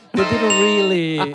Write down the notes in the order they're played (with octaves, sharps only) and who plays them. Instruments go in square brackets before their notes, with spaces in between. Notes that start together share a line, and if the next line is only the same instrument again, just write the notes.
[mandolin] C4 E5 F6 [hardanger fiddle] D#4 A4
[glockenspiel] F7